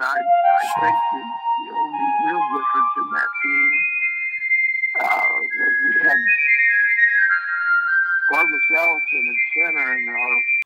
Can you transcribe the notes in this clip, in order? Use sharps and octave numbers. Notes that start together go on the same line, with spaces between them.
F5
F5
G5
G#5
C6
A#5
A#5
G#5
C6
D6
F6
D7
C7
D#7
C7
G#6
A#6
D#7
D7
C7
A#6
G#6
C7
A#6
G#6
G6
F6
F6
F6
G6
G6
G6
D7
D7
D7
D#7
D7
C7
D7
D7
C7
A#6
C7
D#7
D7